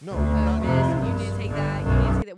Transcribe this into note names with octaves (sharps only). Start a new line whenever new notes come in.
D2
F2 C3
A#1 G2
G1 D3
B1 F#2